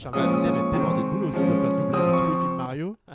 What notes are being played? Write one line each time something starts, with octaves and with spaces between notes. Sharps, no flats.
A#2 F3 G#3 C#4 D#6
C#6
D#6
C#6
D#3 G#3 C4
F3 G#3 C#4
F3 C4 D#6
C#6